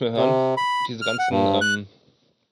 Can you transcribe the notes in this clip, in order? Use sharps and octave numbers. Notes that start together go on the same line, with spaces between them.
C3
B5
F6
F#5
G2
F#6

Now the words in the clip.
mehr hören. Diese ganzen ähm,